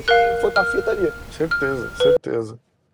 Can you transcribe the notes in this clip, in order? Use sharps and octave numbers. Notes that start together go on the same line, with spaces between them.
A#4 F5 F#6
F6
F6
B4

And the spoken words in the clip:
e foi pra fita ali. Certeza, certeza.